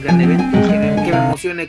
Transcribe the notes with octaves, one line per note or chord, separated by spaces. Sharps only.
F3 G#5
C4
C4 G#5
G#3 G5
G#3
D3
D3 G#5
G5
C3 F5